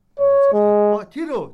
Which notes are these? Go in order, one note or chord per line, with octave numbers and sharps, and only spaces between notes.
C#5
G#3